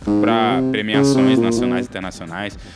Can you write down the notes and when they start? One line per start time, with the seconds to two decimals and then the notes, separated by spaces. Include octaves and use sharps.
0.07 G#2
0.29 A#2
0.50 C3
0.93 C#3
1.14 C3
1.36 A#2
1.58 B2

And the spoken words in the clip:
para premiações nacionais e internacionais.